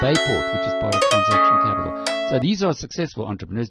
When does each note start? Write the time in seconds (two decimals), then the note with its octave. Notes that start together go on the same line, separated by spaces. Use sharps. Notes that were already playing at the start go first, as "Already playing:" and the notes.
Already playing: C#4 F#4 A4
0.15 E5
0.92 D#5
1.02 C#5
1.11 D#5
1.31 A3 C#4 G#4
2.07 E5